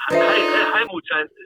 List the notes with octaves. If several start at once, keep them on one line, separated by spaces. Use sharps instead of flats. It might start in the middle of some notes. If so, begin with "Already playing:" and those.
D4 D#4 F4 A4 B4 C5 E5